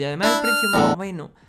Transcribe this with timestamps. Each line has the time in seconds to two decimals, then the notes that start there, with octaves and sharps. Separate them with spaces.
0.23 D4 E4
0.44 F6
0.74 E2 A2 D3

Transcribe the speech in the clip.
Y además el precio más o menos